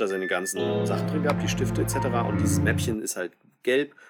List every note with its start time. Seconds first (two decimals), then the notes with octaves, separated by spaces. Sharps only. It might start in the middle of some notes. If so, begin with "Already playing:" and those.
0.10 A6
0.56 A2 F3 G#3 B3
0.92 E5
1.31 G#1
1.94 A#5
2.30 F#2 D3